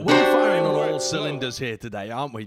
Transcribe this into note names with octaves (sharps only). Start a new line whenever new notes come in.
D4 F#4 G4 A#4 C5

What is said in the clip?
We're, we're firing on all cylinders here today, aren't we?